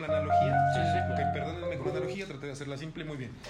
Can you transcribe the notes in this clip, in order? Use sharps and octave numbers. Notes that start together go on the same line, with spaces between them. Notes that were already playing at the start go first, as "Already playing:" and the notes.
F#2 D#5
F5
C#3
F#5
F#2 F#5
F#5
F3
F5
F2
C5
C3
F#4